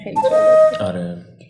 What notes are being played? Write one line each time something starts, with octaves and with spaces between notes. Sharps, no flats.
A5
C5
D#5